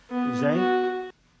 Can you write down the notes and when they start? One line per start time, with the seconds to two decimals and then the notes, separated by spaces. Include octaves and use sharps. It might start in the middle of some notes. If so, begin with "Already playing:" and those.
0.10 B3
0.55 F#4